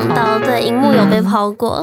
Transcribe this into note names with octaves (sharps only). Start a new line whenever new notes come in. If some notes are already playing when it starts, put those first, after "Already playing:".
Already playing: B2
G#4
G#4
A#2 C#5
C3 D#3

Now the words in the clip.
想到，对，荧幕有被嗯抛过。